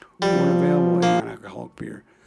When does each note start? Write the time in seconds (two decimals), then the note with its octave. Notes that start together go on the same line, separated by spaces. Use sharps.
0.22 F3 G3
1.03 A#3